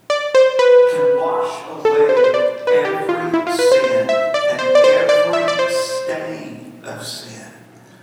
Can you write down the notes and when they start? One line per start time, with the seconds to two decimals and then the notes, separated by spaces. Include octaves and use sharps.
0.10 D5
0.35 C5
0.59 B4
1.85 A4
2.09 C5
2.17 B4
2.24 C5
2.34 D5
2.67 B4
2.85 G4
3.09 F4
3.34 E4
3.47 F4
3.59 B4
3.72 C5
3.84 C5
4.09 E5
4.34 D5
4.59 C5
4.75 D5
4.84 C5
5.09 D5
5.33 E5
5.48 D5
5.59 C5